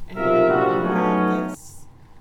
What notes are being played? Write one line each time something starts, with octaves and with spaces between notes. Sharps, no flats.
B1 C3 F4 A#4 E5
A#1 F2 C3 G3 F#4
F#3 A3 B3 C#4 D#4